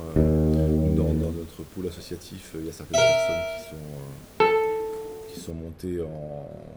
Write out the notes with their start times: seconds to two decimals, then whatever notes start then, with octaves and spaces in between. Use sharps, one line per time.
0.16 D#2
2.94 A#4 E5
4.40 A4